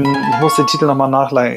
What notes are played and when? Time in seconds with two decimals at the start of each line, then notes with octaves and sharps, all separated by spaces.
0.05 B5
0.14 G#5
0.23 A5
0.32 F5
0.41 C#6